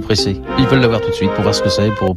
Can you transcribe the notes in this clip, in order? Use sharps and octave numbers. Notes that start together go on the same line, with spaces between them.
F#3 C4 F4 A#4
G#3 C4 D#4 A#4
C5